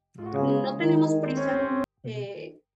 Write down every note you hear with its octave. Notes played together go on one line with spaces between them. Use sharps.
F4
F#4
C#3 G#3 G#4
D#3
C4 C5
C#4 C#5
C4 C5
C#4 C#5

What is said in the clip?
No tenemos prisa, eh,